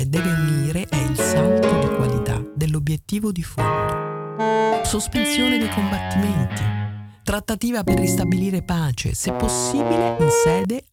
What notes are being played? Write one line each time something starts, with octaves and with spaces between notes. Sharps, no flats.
E3
D4 D#4
F#2 F#3 A3
D#3 G#3 C#4
D#3 F3 G#3
A3
G3 F5
D4
F#2
G#2
A#2 F#3 C#4 F4 C7
B2
A#2
A#4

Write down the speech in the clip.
e deve unire è il salto di qualità dell'obiettivo di fondo. Sospensione dei combattimenti, trattativa per ristabilire pace, se possibile in sede